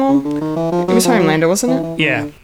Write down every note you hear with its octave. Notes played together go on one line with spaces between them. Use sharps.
C#3
D3
D#3
E3
F3
F#3
F3
F#3
E3
E3
D#3
D3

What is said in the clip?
all? It was Homelander, wasn't it? Yeah.